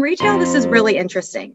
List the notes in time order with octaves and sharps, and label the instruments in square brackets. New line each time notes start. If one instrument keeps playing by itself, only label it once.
[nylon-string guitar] F2 F3 [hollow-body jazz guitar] C4 A#5 C6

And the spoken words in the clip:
retail, this is really interesting